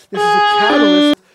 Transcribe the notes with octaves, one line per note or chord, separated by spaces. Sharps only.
G#4
D4